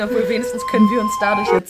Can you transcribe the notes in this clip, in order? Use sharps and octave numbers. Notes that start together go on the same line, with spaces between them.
B4
C6
G5 G#5 C6
F#4 G#4 A#4 F#5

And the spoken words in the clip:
obwohl wenigstens können wir uns dadurch jetzt